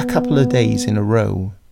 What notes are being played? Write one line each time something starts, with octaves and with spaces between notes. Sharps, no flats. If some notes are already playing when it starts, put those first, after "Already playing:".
Already playing: B3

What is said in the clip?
a couple of days in a row